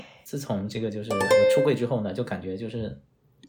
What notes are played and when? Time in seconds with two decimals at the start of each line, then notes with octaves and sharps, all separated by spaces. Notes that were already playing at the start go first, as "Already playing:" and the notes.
1.10 D5
1.20 A5
1.31 C5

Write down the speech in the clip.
自从这个就是我出柜之后呢，就感觉就是